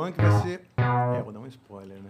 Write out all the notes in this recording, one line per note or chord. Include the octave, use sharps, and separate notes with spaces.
G#2
B2